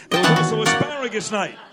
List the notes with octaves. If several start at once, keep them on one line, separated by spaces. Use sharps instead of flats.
D#5 G5 A5
D#3 E3 B3 C#5 F#5 A5
F#4
A#3 C#5 D5 F#5